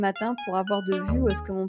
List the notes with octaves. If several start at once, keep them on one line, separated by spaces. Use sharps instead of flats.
F5
G#5
F#6
D4
D#2
G#4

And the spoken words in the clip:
matin pour avoir de vues ou est-ce que mon